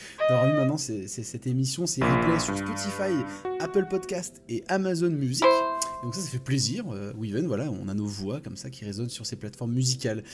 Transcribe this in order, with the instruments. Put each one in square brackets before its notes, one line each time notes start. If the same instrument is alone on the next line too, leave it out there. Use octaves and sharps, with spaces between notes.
[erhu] D#5
[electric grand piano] A#1 A#2
G2
F#4
[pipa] E4 C5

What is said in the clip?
d'avoir eu maintenant cette émission, ces replays sur Spotify, Apple Podcast et Amazon Music. Et donc ça, ça fait plaisir. Euh, Weaven, voilà, on a nos voix comme ça qui résonnent sur ces plateformes musicales.